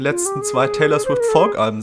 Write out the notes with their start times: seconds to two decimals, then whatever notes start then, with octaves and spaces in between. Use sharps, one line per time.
0.09 F4
0.26 G4
0.41 G#4
1.05 C5
1.13 B4
1.20 A#4
1.29 A4
1.37 G#4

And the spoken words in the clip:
letzten zwei Taylor Swift Folk-Alben